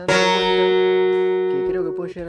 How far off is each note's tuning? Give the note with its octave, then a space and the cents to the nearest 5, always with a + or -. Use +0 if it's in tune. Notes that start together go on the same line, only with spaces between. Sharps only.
F#3 +0 A#4 +0